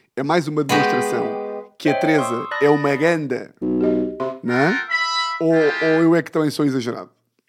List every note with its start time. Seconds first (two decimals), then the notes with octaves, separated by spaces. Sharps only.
0.69 G#3 B3 F#4 G4
1.85 C5 C#5 D#5 E5 G5
2.18 C6 C#6 D#6 E6
2.51 D5 A5 B5 D#6 F#6 A#6
3.61 B1
3.81 G4 D#5
4.20 C3 E5 C6
4.48 F4 A4 A#4 F#5 G5
4.90 E5 F5 B5
5.52 G#3 E4 F4 G4